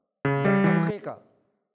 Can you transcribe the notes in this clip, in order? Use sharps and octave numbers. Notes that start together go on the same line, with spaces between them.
C#3
G3
E3